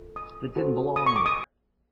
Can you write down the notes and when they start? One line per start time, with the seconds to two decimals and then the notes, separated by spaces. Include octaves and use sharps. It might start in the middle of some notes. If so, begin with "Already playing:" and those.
Already playing: F4 A4
0.16 D#6
0.56 F#4 A4 C5
0.96 D#6
1.06 C#6
1.16 D6
1.26 D#6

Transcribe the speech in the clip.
that didn't belong there.